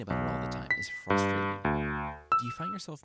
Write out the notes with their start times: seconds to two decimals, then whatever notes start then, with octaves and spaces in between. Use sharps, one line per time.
0.10 B1
0.71 B6
1.10 G2
1.65 D2
2.32 E6